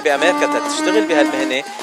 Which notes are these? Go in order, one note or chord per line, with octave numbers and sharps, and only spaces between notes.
D4
D#4
D#4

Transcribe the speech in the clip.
بأمريكا تشتغل بهالمهنة